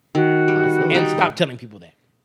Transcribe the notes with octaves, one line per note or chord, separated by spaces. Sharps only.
D#3 F#4
G3
G3 D#4